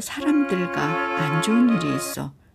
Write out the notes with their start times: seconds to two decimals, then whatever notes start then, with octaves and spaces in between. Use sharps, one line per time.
0.19 C#4 F4
0.79 A4
1.69 D#5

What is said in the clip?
사람들과 안 좋은 일이 있어